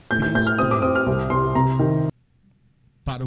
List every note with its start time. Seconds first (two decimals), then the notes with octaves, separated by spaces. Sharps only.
0.11 A2 G6
0.22 G6
0.35 A2 G6
0.47 F6
0.58 C4 D#6
0.71 D6
0.82 C4 D#6
0.95 F6
1.06 C2
1.30 C3 C6
1.55 C3 A#5
1.79 D#3